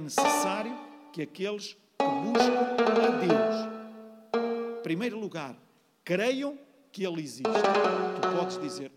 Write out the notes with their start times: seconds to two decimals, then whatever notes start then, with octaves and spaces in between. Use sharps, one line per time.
0.18 C#4
0.25 D4
2.00 C#4
2.35 A#3
2.40 B3
2.78 A#3
2.87 A3
2.96 A#3
3.04 B3
3.30 A3
4.34 A#3
7.45 A3
7.55 G#3
7.64 G3
7.75 G#3
7.84 F#3
8.23 F#3